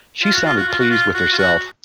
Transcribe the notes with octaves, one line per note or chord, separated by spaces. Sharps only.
F4
F#4
F4
F#4
F4
F#4
F4
F#4
F4
F#4